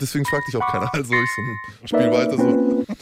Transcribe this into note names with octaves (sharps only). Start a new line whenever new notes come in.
B5 A#6
F#5 B5 C#6 D6
C6 A6 A#6 C7 C#7
A#3 D#4 A#4 B4 D5 E5
A#3 C4 C#4 F4 B4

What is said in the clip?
Deswegen fragt dich auch keiner. Also, ich so, hm, spiel weiter so.